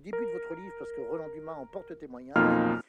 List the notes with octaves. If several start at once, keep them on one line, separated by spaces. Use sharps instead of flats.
A#4
B1 F2 A#3 D#4 F4 F6